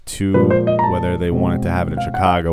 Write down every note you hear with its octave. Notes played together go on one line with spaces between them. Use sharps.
A#2 F3 G#3 B4
C5
D#5
A#5
A5
B2 G#3 C4
F5
F#5
F5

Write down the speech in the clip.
to whether they wanted to have it in Chicago